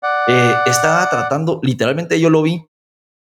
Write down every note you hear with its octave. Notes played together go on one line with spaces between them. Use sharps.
D5 F#5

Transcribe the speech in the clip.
Eh, estaba tratando, literalmente yo lo vi,